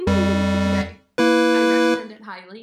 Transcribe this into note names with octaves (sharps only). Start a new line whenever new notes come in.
F2 G3
A#3 E4 B4